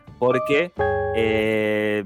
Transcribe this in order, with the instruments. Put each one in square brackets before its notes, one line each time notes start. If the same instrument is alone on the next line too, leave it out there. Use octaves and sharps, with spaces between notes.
[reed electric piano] D#5 D6
D2 G2 G#4 C#5 G5 G#6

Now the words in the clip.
Porque eh,